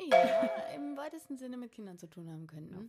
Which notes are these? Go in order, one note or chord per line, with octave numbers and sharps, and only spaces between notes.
C5 E5 F5